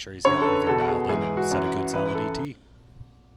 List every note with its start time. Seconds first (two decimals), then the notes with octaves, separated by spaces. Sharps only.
0.25 F#2 D3 C#5
0.41 A4
0.46 B4
0.67 E2 B2 A4
0.88 G#4
1.09 G#2 E3 G#4
1.37 F#4
1.51 F#2 E3
1.93 F#2 E3 B4
2.15 A4